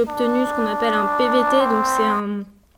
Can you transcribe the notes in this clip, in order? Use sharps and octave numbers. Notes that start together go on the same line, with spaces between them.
D4
C4